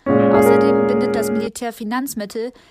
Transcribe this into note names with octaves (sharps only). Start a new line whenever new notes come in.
A#2 G#3 C#4
G#4
A#4